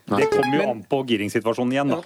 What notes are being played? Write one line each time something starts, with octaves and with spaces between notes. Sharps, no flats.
A4
G#4
G#5